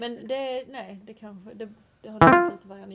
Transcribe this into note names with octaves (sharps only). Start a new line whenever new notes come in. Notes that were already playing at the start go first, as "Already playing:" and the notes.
E3
C4
F4